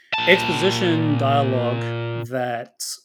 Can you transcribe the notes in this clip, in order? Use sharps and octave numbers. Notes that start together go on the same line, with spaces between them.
A#2 A5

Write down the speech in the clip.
exposition dialogue that